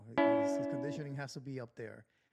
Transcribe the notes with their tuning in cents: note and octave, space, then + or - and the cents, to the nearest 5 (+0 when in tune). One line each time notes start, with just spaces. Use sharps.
C#4 +35 E4 +0